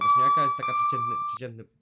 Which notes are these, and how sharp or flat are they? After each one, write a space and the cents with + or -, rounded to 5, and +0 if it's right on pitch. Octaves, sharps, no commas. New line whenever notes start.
D6 -30
D6 +5